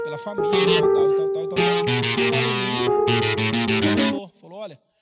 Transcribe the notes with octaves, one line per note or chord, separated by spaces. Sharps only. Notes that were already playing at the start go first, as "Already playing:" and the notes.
Already playing: A#4
G#4
F#3 G4
F3 A4
G4
G4
F3 G#4
B2
A#2
A#2 G4
B2
F#4
G#4
A4
A#2 G#4
A2
A2
A#2
A2 G4
G#2 D#4
A2 C#4